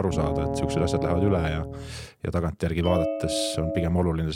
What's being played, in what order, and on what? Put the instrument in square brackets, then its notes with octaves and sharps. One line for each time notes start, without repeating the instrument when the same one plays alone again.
[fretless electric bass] D#1 A#3 [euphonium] C#3
[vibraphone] D#4 C#5 E5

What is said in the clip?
aru saada, et siuksed asjad lähevad üle ja. ja tagantjärgi vaadates on pigem oluline